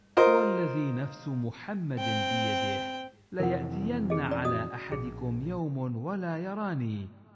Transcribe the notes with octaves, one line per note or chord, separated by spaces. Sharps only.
F4 A#4 C5 D#5
C4 G5
F2 C3 E3 A#4 F#5
G#4 D#5
C#4 D5
F#4 D#5 D#6
A#1 G#4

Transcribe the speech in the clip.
والذي نفس محمد بيده ليأتين على أحدكم يوم ولا يراني